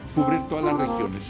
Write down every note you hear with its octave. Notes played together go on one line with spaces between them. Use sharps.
C4
F4
D4
C4
A#3